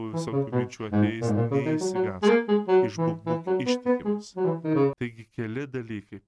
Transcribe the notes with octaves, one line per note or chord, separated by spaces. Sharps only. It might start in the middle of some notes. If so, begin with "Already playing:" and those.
E3
C#3
B2
G#2
A#2
G#2
A#2
C#3
D#3
F#3
F#3
G#3
A#3
G#3
F#3
E3
E3
F#3
B3
B3
G#3
F#3
E3
D#3
C#3